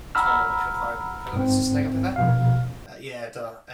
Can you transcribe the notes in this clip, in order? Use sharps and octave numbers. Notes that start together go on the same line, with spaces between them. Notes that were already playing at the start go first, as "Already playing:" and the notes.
F#5 A#5 B5 E6 F6
G#2 C4
A#1 B2 F5